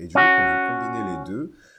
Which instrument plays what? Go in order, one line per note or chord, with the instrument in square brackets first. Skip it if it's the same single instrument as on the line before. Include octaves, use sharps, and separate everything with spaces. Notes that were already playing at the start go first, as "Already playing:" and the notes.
[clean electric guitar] C#4 F#4